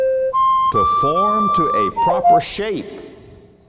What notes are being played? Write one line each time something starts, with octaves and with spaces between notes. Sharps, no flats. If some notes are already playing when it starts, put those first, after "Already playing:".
Already playing: C5
C6
D6
D6
A#5
C5
F5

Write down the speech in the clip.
to form to a proper shape,